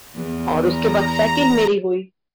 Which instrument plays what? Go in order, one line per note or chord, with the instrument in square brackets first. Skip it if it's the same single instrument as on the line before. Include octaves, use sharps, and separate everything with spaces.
[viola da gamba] E2
[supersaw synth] A#5